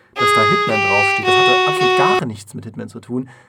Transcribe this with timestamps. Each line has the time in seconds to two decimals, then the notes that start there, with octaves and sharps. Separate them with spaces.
0.17 G#4
0.71 G4
1.24 F#4
1.78 F#4